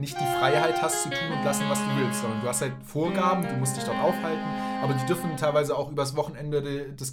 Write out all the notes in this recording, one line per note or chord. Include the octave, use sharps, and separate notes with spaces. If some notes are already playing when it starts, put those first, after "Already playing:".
F4 G5
G#5
G#5
G5
G#4
C#4
G#3 C4
C#4
C#4
E4
C#4
G3 C4
C4
A#3
G#3 C4
A#3
C4
C4
C4